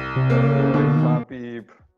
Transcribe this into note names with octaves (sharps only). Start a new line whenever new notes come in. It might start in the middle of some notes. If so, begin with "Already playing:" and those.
Already playing: C2
C3
A#3
C#3
B2 D3
D#3